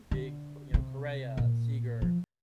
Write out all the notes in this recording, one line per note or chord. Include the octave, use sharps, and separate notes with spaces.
D3
C3
A#2
F3